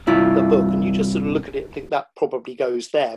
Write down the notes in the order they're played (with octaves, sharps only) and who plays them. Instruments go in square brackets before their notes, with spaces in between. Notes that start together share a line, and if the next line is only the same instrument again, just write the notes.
[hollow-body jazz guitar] C2 G2 E4 F4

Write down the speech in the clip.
the book. And you just sort of look at it and think that probably goes there.